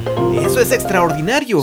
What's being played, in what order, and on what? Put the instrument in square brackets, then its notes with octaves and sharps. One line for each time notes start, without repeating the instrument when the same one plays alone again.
[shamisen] C5
[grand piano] C2 C3 F3 [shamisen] F4 A#4
[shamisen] D#5
G4 C5
D#5
F5
D#5
F5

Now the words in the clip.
Mm. Eso es extraordinario.